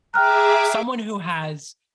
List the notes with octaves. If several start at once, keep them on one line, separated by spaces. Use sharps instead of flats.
G#4 E5 G5 A#5 D6 F6 F#6